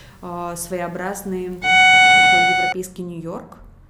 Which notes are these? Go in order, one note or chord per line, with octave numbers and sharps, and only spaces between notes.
F#5